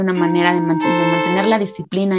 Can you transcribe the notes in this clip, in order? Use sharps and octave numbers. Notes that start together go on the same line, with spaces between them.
D#4
A4 C5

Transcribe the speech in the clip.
una manera de, mantener la disciplina